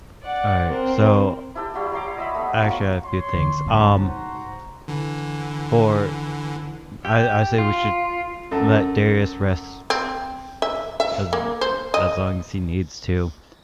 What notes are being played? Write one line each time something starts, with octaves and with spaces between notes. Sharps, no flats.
D5 F#5
C4 A#4
E4 G4 A4 G5
G3 E4 F#4 G4
C#5 A#5 C6 D6
D#5 E5 B5
A3 B3
F3 F#3 C#6
C#5 C6
D3 F3
G2 G#3 C#4 A5
G#2 F#4 C5 A#5
D3 E3
G4
F4
F#2 A4
C4
E5
E5
A#3
C5
D#5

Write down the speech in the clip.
Alright, so actually I have a few things. Um for I I say we should let Darius rest as as long as he needs to.